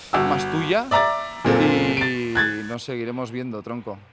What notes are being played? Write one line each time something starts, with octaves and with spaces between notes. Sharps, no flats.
G1 F#4 E6
D5 E5 A#5 D6 A6
F#1 A#2 C4 A4
A6 D7
F#6 G#6 A6